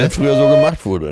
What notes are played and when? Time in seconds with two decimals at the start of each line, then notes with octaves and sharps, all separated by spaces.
0.22 D#5